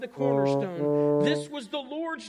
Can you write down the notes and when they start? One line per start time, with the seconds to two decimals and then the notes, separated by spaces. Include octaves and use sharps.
0.19 C#3
0.78 D3